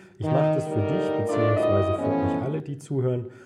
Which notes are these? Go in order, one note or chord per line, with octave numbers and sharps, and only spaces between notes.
D#3
D3 G3 A3 D#4 A#4
G#2 A3 D4 F4 A#4 D5
D2 G3 E4 F#4 D#5
E3 F3 A3 B3 C#4